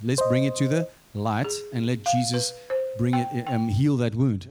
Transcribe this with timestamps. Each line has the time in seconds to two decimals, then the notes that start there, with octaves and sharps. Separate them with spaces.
0.18 C5 D#5
1.44 G#4
2.06 F5
2.34 B4
2.70 C5
3.13 G5
3.47 G5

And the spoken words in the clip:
Let's bring it to the light and let Jesus bring it, um, heal that wound.